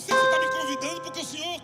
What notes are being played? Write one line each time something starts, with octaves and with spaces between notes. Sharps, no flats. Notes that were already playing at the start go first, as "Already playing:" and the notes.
C5